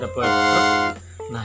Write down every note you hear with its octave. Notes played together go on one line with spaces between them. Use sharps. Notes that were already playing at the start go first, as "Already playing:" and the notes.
G#2 F5 F#5 C6